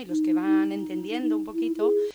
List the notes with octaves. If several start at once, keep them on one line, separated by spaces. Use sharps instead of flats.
D#4
D#4
E4
G#4